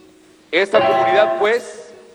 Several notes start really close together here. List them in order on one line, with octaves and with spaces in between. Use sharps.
C#5 F4 G5 E5